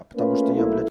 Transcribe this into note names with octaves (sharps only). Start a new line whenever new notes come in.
A3 A#3 C#4 F4 B4
B1 A3 A#3 E4